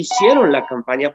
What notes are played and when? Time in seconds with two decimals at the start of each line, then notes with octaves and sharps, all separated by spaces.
0.11 F#5
0.18 B5
0.24 A#5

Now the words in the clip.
hicieron la campaña